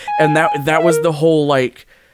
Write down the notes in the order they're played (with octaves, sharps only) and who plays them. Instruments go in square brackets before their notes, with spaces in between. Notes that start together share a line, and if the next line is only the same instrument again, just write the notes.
[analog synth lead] G#5
F5
E5
A#4